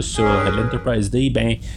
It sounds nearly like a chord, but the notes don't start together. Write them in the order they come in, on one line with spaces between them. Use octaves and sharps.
G#4 C#4 A#4 B4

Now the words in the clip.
sur l'Enterprise Day, ben,